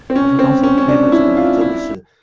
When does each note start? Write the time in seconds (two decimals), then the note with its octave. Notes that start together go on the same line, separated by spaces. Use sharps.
0.10 C4
0.16 C#4
0.39 C4
0.63 C#4
0.78 C#4
0.88 D4
1.12 E4
1.37 F4
1.61 E4